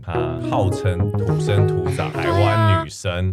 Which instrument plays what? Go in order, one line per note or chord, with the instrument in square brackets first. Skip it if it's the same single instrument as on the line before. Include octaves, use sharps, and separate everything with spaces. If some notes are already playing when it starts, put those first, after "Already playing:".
[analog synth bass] B2 [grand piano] E4
[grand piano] D#4
C#4
D#4
G#4
[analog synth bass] G#2
G#2
[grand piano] A#4
[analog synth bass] D#3 [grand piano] G#4
[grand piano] F#4
G#4
[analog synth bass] D#3 [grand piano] F#4
[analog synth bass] C#3
D#3
[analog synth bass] C#3 [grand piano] E4
[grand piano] E4